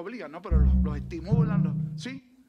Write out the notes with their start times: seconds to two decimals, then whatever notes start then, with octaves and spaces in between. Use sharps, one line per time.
0.51 C2 C3 D#3 F#3
1.31 C3 D#3 F#3